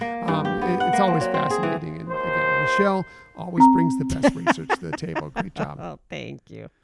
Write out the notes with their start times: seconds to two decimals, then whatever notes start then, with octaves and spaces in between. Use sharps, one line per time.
0.01 A#3
0.28 G2
0.45 G4
0.62 B3
0.80 F#5
0.93 A#3
1.08 C4
1.21 F#3
1.34 C4
1.50 G#4
1.63 E3
2.09 D#2 C5
3.58 C4 A#5